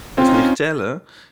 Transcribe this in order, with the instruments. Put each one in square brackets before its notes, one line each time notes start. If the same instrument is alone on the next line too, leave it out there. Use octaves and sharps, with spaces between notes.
[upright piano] C4 [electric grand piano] C#4 F4
[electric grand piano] D#4
C#4 F4